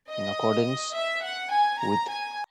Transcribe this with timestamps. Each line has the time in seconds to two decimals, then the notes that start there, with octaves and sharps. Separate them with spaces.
0.10 D#5
0.95 E5
1.23 F#5
1.52 G#5
1.80 A#5
2.08 G#5